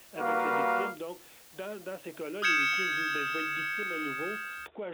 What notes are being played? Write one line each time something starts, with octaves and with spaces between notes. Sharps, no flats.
G3 A#3 F#4 A#4 B4 F5
D#6 F6 G6 G#6 C#7 E7